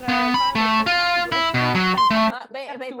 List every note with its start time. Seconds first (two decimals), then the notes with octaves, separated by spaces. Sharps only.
0.09 B3
0.34 B5
0.55 A3
0.86 F4
1.32 E4
1.54 B2
1.75 F#3
1.98 C6
2.11 A3